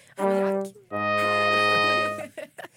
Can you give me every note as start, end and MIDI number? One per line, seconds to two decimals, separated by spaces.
0.19 0.65 55
0.93 2.28 44
0.93 2.25 75